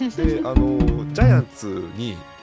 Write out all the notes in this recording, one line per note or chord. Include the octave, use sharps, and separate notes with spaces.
E4
D4
E3
D3
B2